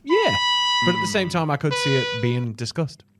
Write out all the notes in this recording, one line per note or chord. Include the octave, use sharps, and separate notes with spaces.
B5
B4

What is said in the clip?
Yeah, but at the Mm. same time, I could see it being discussed.